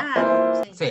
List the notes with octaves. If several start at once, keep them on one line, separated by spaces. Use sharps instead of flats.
E3 A#3 F4 C5 E5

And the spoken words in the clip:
Ah, sí, sí.